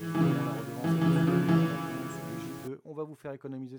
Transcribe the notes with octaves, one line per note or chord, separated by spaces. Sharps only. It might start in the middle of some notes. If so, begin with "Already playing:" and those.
Already playing: E3
E3
C#3
E3
E3
C#3
E3
C#3 F3
E3